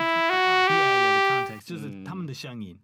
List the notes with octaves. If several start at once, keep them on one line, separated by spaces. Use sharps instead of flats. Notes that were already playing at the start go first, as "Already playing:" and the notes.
Already playing: E4
F#4
G4